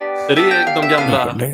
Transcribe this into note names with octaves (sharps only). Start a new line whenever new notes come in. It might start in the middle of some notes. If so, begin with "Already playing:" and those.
Already playing: B3 D4 G4 D5
B3 D4 G4 E5
G5
F5
E5
B3 D4 G4 F5